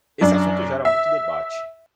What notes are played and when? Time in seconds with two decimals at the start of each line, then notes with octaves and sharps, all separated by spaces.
0.21 F#2 D4
0.85 E5